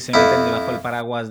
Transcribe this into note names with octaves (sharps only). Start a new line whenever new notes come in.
F2 E4